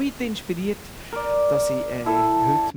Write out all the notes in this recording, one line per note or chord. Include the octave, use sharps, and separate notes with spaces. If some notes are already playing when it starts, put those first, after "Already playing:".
A#4 D5
E4 A4 A5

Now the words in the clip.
weit inspiriert, dass ich äh, heute